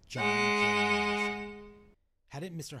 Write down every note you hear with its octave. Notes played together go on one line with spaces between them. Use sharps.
G#3 F#5